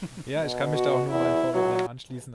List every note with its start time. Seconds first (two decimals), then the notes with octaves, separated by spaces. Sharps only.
0.41 B2
0.74 F#4
1.11 E2 E4
1.53 C#2 F#3